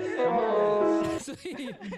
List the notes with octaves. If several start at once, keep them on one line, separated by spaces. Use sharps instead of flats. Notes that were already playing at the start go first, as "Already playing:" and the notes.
Already playing: E4 F#4
B3
A#3
A3
G#3
E4 F#4